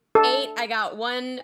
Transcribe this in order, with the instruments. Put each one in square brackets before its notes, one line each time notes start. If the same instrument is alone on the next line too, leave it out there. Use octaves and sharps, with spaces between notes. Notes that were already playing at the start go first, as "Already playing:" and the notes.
[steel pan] A4